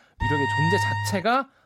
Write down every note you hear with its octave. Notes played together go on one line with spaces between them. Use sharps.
G#2 A#5